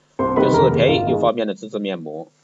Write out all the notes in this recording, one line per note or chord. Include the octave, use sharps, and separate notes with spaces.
C2 C5 C6
C3 D#3 G3 B4 B5
F1 A#4 A#5
E2 B2
G#1 F4 F5
D#3 G#3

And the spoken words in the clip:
就是便宜又方便的自制面膜。